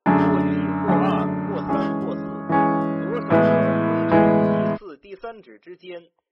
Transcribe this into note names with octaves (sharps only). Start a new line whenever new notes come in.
F#2 D3 A3 D4 G#4
F#2 D3 A3 D4 G#4
E3 G#3 C#4 G#4
E3 G#3 C#4 G#4
A2 E3 G#3 B3 E4
A2 E3 G#3 B3 E4